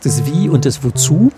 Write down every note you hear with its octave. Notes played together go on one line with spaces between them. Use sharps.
D3
C3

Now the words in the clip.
das Wie und das Wozu.